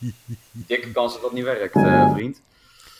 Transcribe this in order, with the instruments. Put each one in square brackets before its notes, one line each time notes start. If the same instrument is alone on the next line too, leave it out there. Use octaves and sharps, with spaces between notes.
[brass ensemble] G1 G#5 [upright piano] D3 F#3 G#3